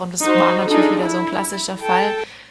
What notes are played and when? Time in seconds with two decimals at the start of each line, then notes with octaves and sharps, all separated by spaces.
0.23 D#4 F#4 C5
0.68 D4 D#4 F4 G#4 A4
1.01 E4
1.80 A4 G5 A5